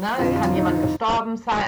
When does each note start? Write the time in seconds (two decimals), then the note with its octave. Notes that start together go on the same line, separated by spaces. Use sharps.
0.19 F2 D3 F3 F4
0.36 F4
0.54 D#4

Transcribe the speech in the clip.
Ne? Es kann jemand mhm. gestorben sein.